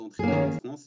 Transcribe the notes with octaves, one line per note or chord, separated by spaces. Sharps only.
D#3 A#3 C#4 G#4